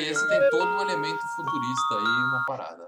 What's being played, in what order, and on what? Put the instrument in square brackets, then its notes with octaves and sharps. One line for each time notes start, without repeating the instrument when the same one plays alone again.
[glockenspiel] F6
[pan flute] D#5
C#5
A#4
[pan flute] G#4 [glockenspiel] A#5
[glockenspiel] C#6
D#6
F6